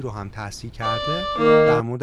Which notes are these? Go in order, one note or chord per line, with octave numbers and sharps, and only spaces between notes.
D5
D#3 A#3